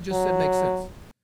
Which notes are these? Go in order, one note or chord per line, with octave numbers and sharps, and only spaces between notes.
F#3